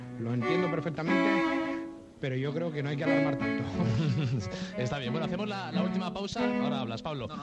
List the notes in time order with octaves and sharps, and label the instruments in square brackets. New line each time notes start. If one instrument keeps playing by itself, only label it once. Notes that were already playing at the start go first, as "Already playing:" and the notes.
Already playing: [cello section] B2
D4 F#4
C#4 E4
B2
C#4 E4
A3 C#4
F#3 A3
F#3
F#3
G#3
B2 F#3 A3
F#3 A3
G#3 B3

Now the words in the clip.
lo entiendo perfectamente, pero yo creo que no hay que alarmar tanto. Está bien. Bueno, hacemos la, la última pausa. Ahora hablas, Pablo.